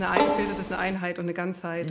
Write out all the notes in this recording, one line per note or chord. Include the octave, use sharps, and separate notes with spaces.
G#3 A3 D4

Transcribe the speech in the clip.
eine, bildet es eine Einheit und eine Ganzheit.